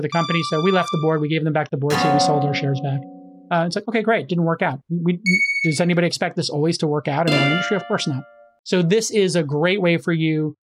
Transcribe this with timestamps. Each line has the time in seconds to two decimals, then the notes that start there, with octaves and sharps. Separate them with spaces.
0.12 D6
1.90 F3 F#3 B3 C#4 F4
5.26 C#7
7.27 D5 F5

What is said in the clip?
of the company, so we left the board. We gave them back the board. See, we sold our shares back. Uh, it's like, okay, great, didn't work out. We, does anybody expect this always to work out in our industry? Of course not. So this is a great way for you